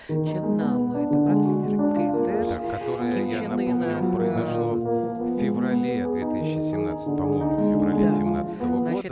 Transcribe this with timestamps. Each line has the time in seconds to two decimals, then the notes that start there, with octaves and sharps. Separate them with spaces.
0.09 D#3
0.27 D#4
0.43 G#3
0.60 B3
0.77 B3
0.94 D4
1.11 D3
1.28 G#3
1.45 F#4
1.62 G#3
1.79 D4
1.96 F4
2.14 A#3
2.30 G#4
2.47 F4
2.64 F4
2.81 G#4
2.99 B3
3.15 F3
3.33 F3
3.49 B3
3.67 B3
3.84 F3
4.00 F#3
4.18 A#3
4.35 A#2
4.51 A#3
4.69 A#2
4.85 A#3
5.03 F3
5.20 B3
5.37 G#3
5.54 B3
5.71 B3
5.87 B3
6.05 G#4
6.21 D#4
6.39 D#3
6.56 D#4
6.73 G#4
6.90 D#4
7.06 D3
7.24 G#4
7.41 D#4
7.58 G#3
7.74 D3
7.92 G#3
8.09 F3
8.26 F4
8.43 F3
8.60 B3
8.77 B3